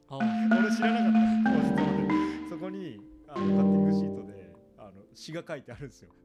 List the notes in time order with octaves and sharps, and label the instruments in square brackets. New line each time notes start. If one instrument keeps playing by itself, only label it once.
[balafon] A3
A#3
A3
A3
[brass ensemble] D#2 D3 G3 [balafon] C4
[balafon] D4
D#4
[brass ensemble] G2 D#3 G3 [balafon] F4